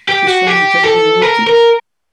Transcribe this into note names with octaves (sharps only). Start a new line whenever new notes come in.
G4
F#4
G4
A4
A#4
A#4